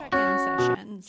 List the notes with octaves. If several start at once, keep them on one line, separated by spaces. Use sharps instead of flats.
C#4 F#4
B2